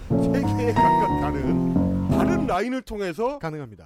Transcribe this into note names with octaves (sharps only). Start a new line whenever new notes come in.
A#2 F3 A3 C#4
G#2
D#3 F#3 B3 E4 A#5
D2
C3 F3
F#1
E2 C3 E3 G#3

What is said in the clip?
세 개의 각각 다른 다른 라인을 통해서 가능합니다.